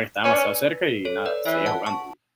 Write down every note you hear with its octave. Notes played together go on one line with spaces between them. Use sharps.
C#4 B4 D5
D4
C#4
B4
A4 C#5
B4 D5
E3 C#5 E5
F#5 A5
A5 C#6